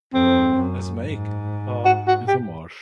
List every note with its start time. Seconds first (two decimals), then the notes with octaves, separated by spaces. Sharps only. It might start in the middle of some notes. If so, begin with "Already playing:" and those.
0.13 F2 C4
0.56 F#2
0.99 G#2
1.85 F#4
2.07 F#4
2.28 G4